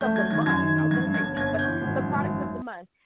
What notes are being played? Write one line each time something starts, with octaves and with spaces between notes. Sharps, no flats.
A3 G6
F#3 G#6
D#3 G#6
F#2 G#6
D#3
D#3
G2 G#6
G2
G#6
G1
G1 G#6
G1
G6
E3
G#1
F#2
G#1
F#2